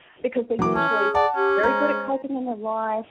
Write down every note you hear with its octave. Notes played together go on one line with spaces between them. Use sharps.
E3 F#3 D6
C#4 A5
G#4
D5 F#5 A5
C#4 G4
G#3 C5 A#5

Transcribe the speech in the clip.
because they're usually very good at coping in their life.